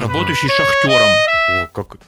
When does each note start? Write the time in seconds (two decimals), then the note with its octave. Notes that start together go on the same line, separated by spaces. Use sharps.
0.09 B4
0.49 C#5
0.88 D#5
1.27 E5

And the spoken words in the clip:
работающий шахтером. О, как